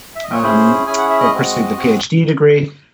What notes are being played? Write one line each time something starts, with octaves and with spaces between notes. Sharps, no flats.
E5
D#5
C#5
C#4 E4 G#4 C5
C#4 E4 G#4 G#5
F#5
E5
D#5
G#3 C4 F#4
G#3 C4 F#4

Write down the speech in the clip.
um, pursued the PhD degree,